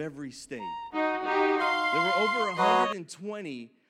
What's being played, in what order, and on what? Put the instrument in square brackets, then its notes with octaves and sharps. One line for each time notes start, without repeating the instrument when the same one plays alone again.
[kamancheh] A#5
[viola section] D#4 [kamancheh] F#4
[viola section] D#4 G4
[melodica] F5 [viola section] C6
[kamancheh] F4
[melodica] F#3 F#4 B4 [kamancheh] C#5 D#5